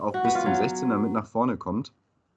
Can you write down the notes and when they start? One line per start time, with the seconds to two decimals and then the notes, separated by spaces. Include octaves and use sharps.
0.14 F#4
0.25 B3
0.35 F4
0.46 F#3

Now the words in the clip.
auch bis zum 16er mit nach vorne kommt.